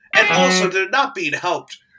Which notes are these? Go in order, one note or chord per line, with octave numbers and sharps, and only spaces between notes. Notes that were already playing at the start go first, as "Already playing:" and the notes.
G4
G#4
E3
F#3